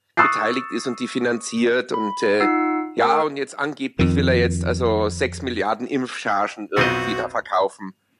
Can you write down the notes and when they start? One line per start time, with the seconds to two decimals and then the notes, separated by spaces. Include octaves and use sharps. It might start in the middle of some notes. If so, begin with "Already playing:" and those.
0.17 C#6 D#6 E6 F#6 A6 C7
1.94 B5
2.40 D#4 F4 F#5 E6 C7
2.99 A3 A#4 G5 E6
3.99 F2 D#3
6.77 B1 F2 B2 B3 C4 F#4 D#5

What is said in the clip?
beteiligt ist und die finanziert und äh, ja, und jetzt angeblich will er jetzt also sechs Milliarden Impfchargen irgendwie da verkaufen